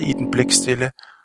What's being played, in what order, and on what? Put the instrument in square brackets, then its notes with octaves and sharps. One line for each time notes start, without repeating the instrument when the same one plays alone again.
[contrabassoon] F#1 [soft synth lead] C#4